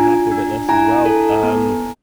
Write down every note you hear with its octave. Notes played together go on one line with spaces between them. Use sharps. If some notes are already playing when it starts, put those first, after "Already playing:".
Already playing: D4 F4 G#5 A#5
D4
E4 G#5 A#5
A4
B3